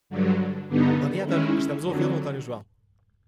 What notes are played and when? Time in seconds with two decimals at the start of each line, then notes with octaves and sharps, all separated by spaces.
0.10 G2 D3 F#3
0.68 G2 D3 G3 B3 D#4
1.26 D#3 G#3 C#4 E4
1.84 F2 D3 F#3